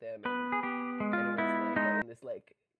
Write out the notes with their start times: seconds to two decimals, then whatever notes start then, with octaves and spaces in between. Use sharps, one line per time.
0.25 B3 B4
0.52 G#4
0.63 B3 G4
1.00 G#3
1.13 F4
1.38 B3 E4
1.76 G#3 D#4